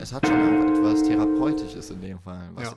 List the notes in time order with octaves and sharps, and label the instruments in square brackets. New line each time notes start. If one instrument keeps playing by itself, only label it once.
[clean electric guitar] D#4 A4 A#4 C5 F5 F#5